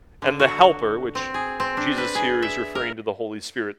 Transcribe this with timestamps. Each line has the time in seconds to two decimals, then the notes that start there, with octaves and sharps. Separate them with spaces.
0.22 D3
0.39 F#4
1.15 C4
1.34 G#4
1.60 C4
1.77 D4
1.98 B4
2.15 G#4
2.42 E5
2.75 A#4